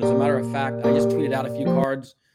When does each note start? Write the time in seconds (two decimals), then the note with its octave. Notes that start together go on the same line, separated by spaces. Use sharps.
0.02 A#2 A#3 G4 A#4 D5
0.84 A#2 A#3 G4 A#4 D5
1.65 F3 A#3 G4 C5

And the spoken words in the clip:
As a matter of fact, I just tweeted out a few cards